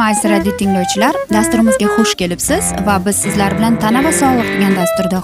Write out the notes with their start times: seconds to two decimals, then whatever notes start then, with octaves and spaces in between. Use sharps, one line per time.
0.07 G#5
0.23 E4
0.45 B4
0.65 G5
0.96 C5
1.12 C#5
1.29 E4
1.65 C5
1.83 G#4
2.48 F2
3.24 D2 E3
3.91 F3 G3
4.38 D3 G3
4.80 E5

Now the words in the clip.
aziz radio tinglovchilar. Dasturimizga xush kelibsiz va biz sizlar bilan tana va sog'liq degan dasturda